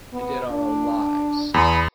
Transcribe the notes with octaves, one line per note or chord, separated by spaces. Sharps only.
B3
D4
E2 B5